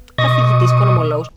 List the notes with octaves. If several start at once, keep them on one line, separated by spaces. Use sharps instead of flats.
B2 D#5 C#6 D#6